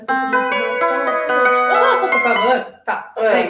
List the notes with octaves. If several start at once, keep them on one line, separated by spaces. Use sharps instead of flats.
C4
B4
C#5
E4
D#5
B3
F#5
E5
C6
B5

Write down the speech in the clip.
Que eu tô nessa relação, é o penúltimo. A relação que eu tava antes, tá, é, É.